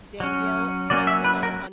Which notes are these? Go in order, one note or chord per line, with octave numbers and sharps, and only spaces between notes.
F#3 C#4
F#3 A#3 C#4 D5
E5
B4
A#4